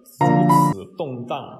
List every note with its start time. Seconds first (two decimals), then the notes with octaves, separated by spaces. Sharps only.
0.21 D3 F3 A#3 A#5
0.49 B5